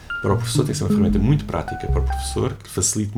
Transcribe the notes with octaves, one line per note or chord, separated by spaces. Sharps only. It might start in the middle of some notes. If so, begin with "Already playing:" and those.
F6
A#2
D3
G#3
G1
F#5
C2
G5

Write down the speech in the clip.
para o professor, tem que ser uma ferramenta muito prática para o professor, que facilite